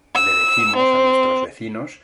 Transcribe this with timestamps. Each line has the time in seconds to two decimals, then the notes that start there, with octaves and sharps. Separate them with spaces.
0.15 E6
0.76 C4